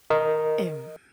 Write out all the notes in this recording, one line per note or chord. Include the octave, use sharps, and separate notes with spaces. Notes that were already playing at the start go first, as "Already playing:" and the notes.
A#4 D#5